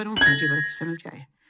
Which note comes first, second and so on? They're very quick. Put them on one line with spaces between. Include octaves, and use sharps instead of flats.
F#7 G#6 A#6